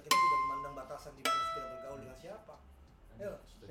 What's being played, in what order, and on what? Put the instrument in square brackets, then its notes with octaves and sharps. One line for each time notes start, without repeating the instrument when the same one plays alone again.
[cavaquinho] C6
E5